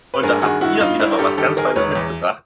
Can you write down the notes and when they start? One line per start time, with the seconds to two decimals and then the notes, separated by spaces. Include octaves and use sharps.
0.14 B4
0.23 G2 G#4 A#4
0.42 D#3 F#4 G#4
0.61 G2 E4 F#4
0.80 G2 D#4 F4
1.00 G1 D4 E4
1.13 A#4
1.18 G2 G4 A4
1.38 D#3 G4 A4
1.57 D#3 G#4 A#4
1.76 E1 B4 C#5
1.95 E2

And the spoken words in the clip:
Und da habt ihr wieder mal was ganz Feines mitgebracht.